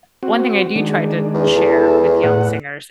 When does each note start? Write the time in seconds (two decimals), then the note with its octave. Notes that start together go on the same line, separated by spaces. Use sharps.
0.23 C4 F#4
0.76 D#3 G#3 D4
1.34 E2
1.56 E4 A4
2.24 A2 F#5